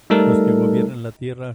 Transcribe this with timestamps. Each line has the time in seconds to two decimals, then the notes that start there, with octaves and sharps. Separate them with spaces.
0.10 G3 A3 D#4 A4 A#4